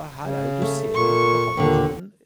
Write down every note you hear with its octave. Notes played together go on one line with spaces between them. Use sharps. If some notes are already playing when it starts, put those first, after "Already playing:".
C#3
A3
A#2 C#6
D#2 A#2 D3